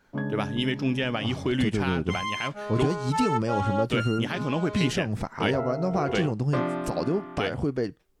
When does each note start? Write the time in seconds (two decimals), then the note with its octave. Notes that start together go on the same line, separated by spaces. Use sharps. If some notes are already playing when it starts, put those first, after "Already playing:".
0.13 C#3 G#3 D4 G#6
2.10 C6
2.54 G#3
3.12 A4
3.47 C#4
3.97 F6
4.28 G#3
5.40 C#4 G4 A#4
5.53 C#3 G#4 E5 F5
5.93 F4 F#4 A4 B4 F5
6.08 G4
6.53 C3 F3 D4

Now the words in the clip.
对吧？因为中间万一汇率差，啊对对对对吧？你还我觉得一定没有什么，就是你还可能会必赔胜法，要不然的话，这种东西早就把对会被